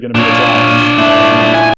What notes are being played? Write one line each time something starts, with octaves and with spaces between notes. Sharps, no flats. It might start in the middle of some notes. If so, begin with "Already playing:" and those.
A#2 D4 C#5
A#2 E4
G#5